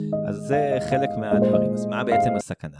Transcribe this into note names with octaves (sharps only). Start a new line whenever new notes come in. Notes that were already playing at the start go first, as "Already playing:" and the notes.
Already playing: D#3 G#3
D#5
F5
D#5
F5
A#2 G#3 D#5
C5
D#5
F5